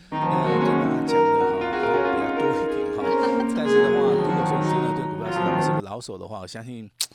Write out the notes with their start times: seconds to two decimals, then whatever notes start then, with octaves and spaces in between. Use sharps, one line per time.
0.12 D#3 D#4
0.22 F3
0.33 F#3
0.44 A#3 F#4
0.52 G#3
0.60 C#4
0.68 D#4
1.08 A#4
1.40 F#4
1.51 F#4
1.61 F4
1.72 F#4 G#4
1.83 A#4
1.94 C#4
2.04 F4 G#4
2.20 D#4
2.36 A#4
2.68 G#4
3.00 C#4 A#4
3.11 C4
3.22 A#3
3.65 G#3 G#4
3.75 F#3
3.86 G#3
3.96 F#3
4.07 D#3
4.18 F3
4.29 F3 F#4
4.40 D#3
4.50 F#3
4.61 D#4
5.25 F#3 F4
5.36 F3
5.46 D#3
5.57 F3